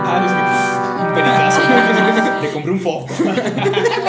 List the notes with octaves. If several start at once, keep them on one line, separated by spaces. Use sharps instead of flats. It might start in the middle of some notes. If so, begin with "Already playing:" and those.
Already playing: G3 B3 F#4
G5
G3 D#4 G4 G5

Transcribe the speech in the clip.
Ah, yo sé que- un pericazo. ¿no? Te compré un foco.